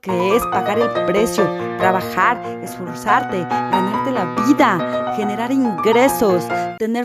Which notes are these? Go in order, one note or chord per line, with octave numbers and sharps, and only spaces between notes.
A#2 A#5
B5
F3 D6
D#6
A#2 F#5
D#5
A#2
D5
F3 D#5
F3
F3 D5
A#2
A#2 D#5
A#2
F3 F5
A#2
B2
B2
B2 F#5
B2
B2 G#5
B2 A#5
B2 B5
B2
B2 D6
B2
B2 D#5
D#5
B2
F#5
B2 F#5
B2
B2 G#5
D6
B2
A#5
F3 G#5
A#2
F3 F5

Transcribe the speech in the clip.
que es pagar el precio, trabajar, esforzarte, ganarte la vida, generar ingresos, tener